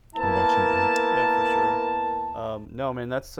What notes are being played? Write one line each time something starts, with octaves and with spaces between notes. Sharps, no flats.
A#3 B3 E4 A#4 A5